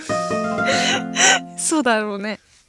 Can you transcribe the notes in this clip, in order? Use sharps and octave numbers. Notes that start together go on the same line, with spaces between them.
F3 D#5
A3 D#5
F5
C4
F5
F3 F#5
F3 F5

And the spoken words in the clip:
そうだろうね。